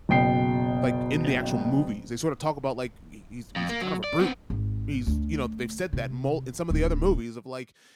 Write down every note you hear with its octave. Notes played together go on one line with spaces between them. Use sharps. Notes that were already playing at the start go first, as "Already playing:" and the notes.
F#1 B2 G5 C7
F2
A#3
F#3
D5
B3 C4
G#1
D2
C3
D1